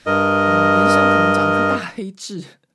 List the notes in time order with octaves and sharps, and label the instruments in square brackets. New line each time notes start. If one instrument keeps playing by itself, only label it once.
[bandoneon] G2 A#4 D#5